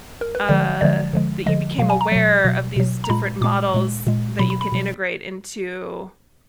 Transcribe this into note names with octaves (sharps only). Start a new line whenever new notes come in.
A#4
B4
D3 F3 G#3 D5
D3 F3 G#3 D5
D3 F3 G#3
D3 F3 G#3 D#5
B2 F#3 F5
G#5
A#5
B2 F#3
B2 F#3
B2 F#3
A#5
A#2 G#3 B5
A#2 G#3 D6
A#2 G#3
A#2 G#3
B2 F#3 B5
B5
B5
B2 F#3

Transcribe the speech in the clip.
uh, that you became aware of these different models that you can integrate into